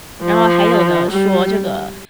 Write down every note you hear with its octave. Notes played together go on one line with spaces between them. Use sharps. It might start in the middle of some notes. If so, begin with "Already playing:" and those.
F3
G3